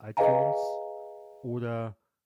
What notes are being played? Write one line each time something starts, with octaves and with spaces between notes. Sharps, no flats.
G#4 B4 D#5 F5 G#5 A#5